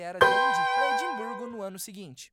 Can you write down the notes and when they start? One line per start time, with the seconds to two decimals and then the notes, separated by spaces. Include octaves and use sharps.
0.21 B4 G5 C6 G6